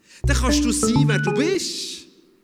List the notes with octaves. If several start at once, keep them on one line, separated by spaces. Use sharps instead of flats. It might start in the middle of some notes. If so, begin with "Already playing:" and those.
B1
D4
A3
D3
F#6
G#4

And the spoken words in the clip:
dann kannst du sein, wer du bist.